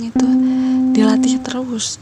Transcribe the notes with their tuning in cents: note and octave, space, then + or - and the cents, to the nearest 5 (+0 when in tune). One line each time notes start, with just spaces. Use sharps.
C4 -25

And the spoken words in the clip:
itu dilatih terus